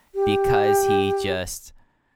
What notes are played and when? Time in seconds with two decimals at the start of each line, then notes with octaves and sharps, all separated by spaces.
0.15 G4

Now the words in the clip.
because he just